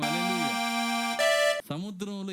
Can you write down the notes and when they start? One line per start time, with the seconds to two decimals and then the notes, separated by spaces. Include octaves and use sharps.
0.02 A#3 G5
1.19 D5 E5